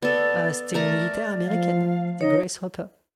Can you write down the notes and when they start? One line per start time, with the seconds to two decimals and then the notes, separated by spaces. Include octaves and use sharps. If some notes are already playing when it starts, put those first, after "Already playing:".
0.02 B3 A4 D5
0.74 A3 A#4 D5 A#5
1.47 F3 F5
2.21 D#4 C#5 D#5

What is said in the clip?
euh, c'était une militaire américaine. C'était Grace Hopper.